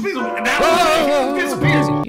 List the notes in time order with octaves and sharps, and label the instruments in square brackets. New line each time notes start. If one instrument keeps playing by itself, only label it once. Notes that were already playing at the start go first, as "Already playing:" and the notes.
[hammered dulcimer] G3 F4 B4
F4 F#4
[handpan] D3 D4 [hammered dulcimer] G4 A#4 C#5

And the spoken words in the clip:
Beetlejuice, and that Whoa, was whoa, whoa, he whoa, disappeared. easy,